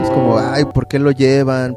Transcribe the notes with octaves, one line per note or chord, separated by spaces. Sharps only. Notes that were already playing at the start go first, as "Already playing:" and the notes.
Already playing: C3 E4
C#4